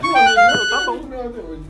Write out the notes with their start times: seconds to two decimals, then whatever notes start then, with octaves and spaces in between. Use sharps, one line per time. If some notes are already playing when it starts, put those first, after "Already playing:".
0.04 C#6
0.15 G5
0.26 F#6
0.37 F5
0.48 F#6